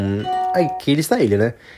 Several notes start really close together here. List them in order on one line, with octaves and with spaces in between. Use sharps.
B4 F#4 D5 A#4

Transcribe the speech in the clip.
aqui está ele, né?